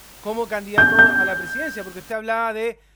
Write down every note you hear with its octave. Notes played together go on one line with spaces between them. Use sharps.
G6
G6